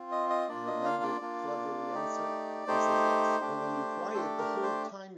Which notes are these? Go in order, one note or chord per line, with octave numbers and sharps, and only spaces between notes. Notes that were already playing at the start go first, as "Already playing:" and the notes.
Already playing: C4 F4
D#5
D#5
A#3 D4 F4 D5
D#5
F5
D5
A#3 D4 F4
A3 D#4 G4
A3 D#4 G4 C5
A3 D4 G4
A3 D4 G4 A4
A#4
C5